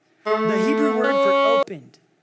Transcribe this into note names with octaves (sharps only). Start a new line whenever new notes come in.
A3
C#4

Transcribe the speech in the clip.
The Hebrew word for opened